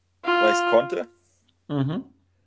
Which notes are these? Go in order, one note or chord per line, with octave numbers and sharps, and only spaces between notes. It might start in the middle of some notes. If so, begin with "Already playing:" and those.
F4